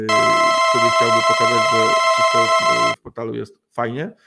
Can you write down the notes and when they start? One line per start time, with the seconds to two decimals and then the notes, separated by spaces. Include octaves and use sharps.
0.09 E5 C6